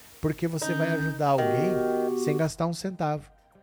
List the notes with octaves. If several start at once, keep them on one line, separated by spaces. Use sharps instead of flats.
D#3 C#4 D#4 G6
D#3 B3 F#4 G4